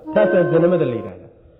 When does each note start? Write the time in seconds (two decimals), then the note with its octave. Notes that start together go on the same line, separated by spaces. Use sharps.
0.06 D#4
0.16 F4 C#5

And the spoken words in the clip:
Taasaa zanamada la yidhahdaa